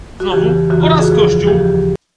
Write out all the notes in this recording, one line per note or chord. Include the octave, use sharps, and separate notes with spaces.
F#4
F2 C#3 E3 G4
F2 C#3 E3 F#4
F4
F#4
G#4
D#2 C#3 F3
D#2 C#3 F3 G4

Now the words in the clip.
znowu, oraz Kościół